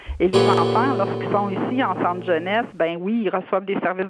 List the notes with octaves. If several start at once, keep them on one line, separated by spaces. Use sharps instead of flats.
A#2 D3 G4 B4 C#5 C#6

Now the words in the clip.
et les enfants, lorsqu'ils sont ici en centre jeunesse, ben oui, ils reçoivent des services